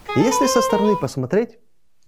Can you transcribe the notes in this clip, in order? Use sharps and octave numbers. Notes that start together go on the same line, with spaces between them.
G#4
A4
B4
C5
C5
A#4
B4